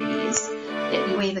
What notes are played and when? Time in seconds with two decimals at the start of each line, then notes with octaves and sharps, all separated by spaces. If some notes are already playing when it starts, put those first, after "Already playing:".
Already playing: A3 D4 A4
0.66 D3 A3 F#4 B4 D5